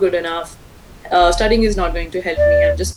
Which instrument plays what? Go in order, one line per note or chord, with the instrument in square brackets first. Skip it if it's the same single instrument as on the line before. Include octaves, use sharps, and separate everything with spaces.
[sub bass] D#1
[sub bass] D#2 [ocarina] D5